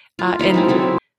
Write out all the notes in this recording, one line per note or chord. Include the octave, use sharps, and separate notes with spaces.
F4
D#4 E4 A#4 C5
F#3 G#3 C4
F#3 C4 E4 A4